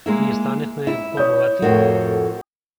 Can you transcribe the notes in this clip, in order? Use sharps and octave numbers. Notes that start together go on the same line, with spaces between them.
G#3 A#3 E4
E4
C#5 D#6 G6
F2 A2 F#4 A#4 C#5 F#5